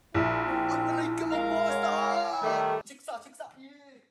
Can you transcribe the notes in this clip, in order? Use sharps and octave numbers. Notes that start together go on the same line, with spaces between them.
A#1 E4
C4 E4
G#3 A#4 F5
C#5 F#5
D#3 G3 A3 A4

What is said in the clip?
Oh, il m'a liké mon poste Ah Check ça, check ça yeah.